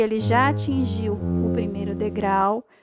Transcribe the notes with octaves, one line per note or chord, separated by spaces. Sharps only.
G#2
F#2
F2
F2